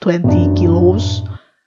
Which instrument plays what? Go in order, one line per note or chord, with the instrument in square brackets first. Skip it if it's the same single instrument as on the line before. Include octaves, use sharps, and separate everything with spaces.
[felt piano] A1 F#2 D4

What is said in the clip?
20 kilos